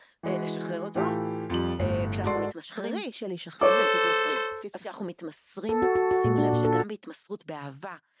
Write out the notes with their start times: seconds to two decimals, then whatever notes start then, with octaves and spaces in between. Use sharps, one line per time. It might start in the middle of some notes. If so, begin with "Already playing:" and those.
0.23 E3 G#3 F#4
0.95 A2 E3 F4 G4 A4
1.50 F2 F3 G3 F#7
1.79 G1 A2
2.24 G#2 G#3 F#4 A4 D5 C6
3.61 A4 C5 C#5 D6
5.69 A4
5.82 F#4
5.95 F#4
6.11 F#4
6.25 A#2
6.38 D4
6.53 A#2
6.65 A4